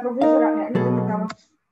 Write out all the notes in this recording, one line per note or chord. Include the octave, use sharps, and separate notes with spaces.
D#4 A#4 F5
B2 F#3 G#4 A4